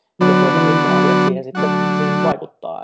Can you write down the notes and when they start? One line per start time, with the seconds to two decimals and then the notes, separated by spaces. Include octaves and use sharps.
0.20 D3 F#3 B3 D4 F#4
0.54 E3
0.87 F#3
1.54 D3 F#3 A3 D4 F#4